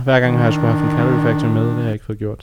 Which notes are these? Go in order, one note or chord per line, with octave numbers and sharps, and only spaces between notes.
D#3 D4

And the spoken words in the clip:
Hver gang har jeg skulle have haft en Calorie Factory med, og det har jeg ikke fået gjort.